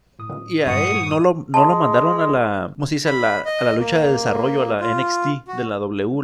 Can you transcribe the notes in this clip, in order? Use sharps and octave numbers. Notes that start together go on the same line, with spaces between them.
A2 D#6
G2 A#2 C5 F#5 C#6 D#6
G#3 A5
B5
D#5
A#3
F4
F#4